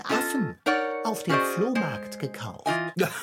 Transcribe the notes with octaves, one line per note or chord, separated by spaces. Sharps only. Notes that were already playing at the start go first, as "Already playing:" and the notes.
C#4 F4 A4 D#5 A5
D#4 A#4 C#5 D5 F#5
C#4 F#4 G#4 C5 D5 D#5
G#3 C5
E3 F4 D#5 G#5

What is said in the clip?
Affen auf dem Flohmarkt gekauft.